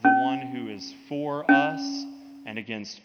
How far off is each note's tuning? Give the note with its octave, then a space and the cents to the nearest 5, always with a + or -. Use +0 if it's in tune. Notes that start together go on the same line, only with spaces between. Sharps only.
C#4 -15
C#4 +0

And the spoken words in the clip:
the one who is for us and against